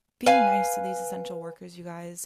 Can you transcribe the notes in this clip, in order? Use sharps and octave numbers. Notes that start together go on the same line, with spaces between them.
B4 F5 G#5